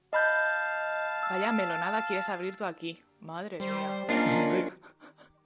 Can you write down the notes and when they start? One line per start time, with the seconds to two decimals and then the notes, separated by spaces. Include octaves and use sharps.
0.13 D#5 F5 A5 B5 G6
1.23 E6
3.60 G3 C5
4.09 A#3 C#4 D4 F4 A#4 D#5